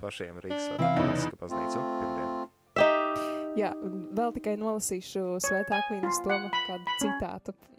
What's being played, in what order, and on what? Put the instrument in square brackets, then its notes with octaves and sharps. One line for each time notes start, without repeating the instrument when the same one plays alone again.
[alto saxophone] D4
[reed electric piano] C3 E3 [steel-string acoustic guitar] C4 F5 [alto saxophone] E4
[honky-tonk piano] E2 C#3 [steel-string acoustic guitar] D#4
[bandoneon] A3 C4 F4
[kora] D#4 G4 E5
[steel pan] C#5
G#5
F4
F#5
B5
B5
C#4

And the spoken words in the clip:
pašiem Rīgas Svētā Franciska baznīcu pirmdien. Jā, vēl tikai nolasīšu Svētā Akvīnas Toma kādu citātu